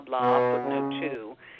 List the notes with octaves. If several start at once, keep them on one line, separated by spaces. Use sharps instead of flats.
B2
C#3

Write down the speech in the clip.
blah, footnote two,